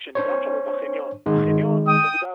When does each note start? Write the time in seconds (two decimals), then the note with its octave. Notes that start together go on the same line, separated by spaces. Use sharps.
0.15 D4 C5 C#5
1.26 D#3 G#3 D#4
1.87 G5 D#6